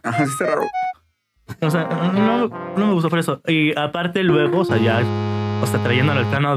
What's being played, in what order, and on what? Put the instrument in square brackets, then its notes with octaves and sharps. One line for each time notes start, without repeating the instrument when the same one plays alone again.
[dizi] F5
D#6
D#5
G#5
F#5
[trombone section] C3 D#3 A#3 C4
D2 G3
G2 C3 F3
[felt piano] F4
[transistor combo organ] G#2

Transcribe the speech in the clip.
Ajá, sí está raro. O sea, no, no me gustó por eso. Y aparte luego, o sea, ya, o sea, trayéndolo al plano